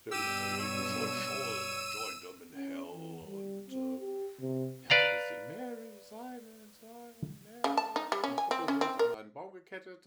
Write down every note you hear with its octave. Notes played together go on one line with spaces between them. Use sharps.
G2 B2 G4 E6 D#7
C#5
C#4
E3
G3
C4
G4
C3
B4 D5 F5 A#5
C#3
A5
D#4
G3
C#4
G#5
C4
C#4
C4
A#4